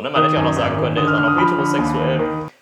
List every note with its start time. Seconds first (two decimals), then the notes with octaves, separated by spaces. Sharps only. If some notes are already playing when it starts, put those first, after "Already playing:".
0.16 D#3 D#6
0.36 F#2
0.57 G#1
0.77 D#3
0.97 D3 D#6
1.07 F6
1.18 D3 F6
1.27 D#6
1.38 F3 B5
1.58 D3
1.78 D#2
2.00 D#3
2.19 D#3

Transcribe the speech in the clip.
Ne? Man hätte ja auch noch sagen können, der ist auch noch heterosexuell.